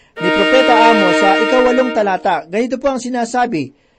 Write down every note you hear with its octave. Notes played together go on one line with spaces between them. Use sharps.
D#4 A#4